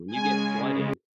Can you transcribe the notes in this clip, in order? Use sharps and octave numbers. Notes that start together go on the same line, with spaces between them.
C#3 G#3 G#5